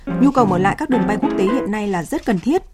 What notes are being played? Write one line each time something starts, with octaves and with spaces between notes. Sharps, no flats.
F3 G3 C#4
A#2 D3
E2 F#3 C4 G4 A5
A3 C#4 E4 G#4
E4 B4 C6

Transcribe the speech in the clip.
Nhu cầu mở lại các đường bay quốc tế hiện nay là rất cần thiết,